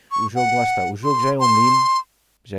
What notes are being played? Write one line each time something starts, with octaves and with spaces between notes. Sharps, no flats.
C#6
F#5
C6
C6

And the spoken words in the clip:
O jogo lá está. O jogo já é um meme, já